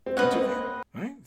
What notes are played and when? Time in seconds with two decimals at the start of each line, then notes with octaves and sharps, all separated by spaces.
0.06 C4
0.17 B3 C#4 B4 D#5 F#5
0.33 A#3 C4